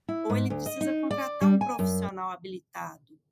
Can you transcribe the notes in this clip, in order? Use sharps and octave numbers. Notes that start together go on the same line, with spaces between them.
E4
G#2
D2
D#5
D#4
D5
G3
G#5
F#2